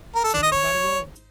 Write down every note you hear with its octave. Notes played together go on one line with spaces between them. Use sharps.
A#4
A4
D4
D#5
C#5